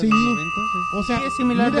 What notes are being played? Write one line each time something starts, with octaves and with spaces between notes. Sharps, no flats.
D6 D#6 E7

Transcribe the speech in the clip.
Sí. los 90 es... o sea, sí, es similar, mira,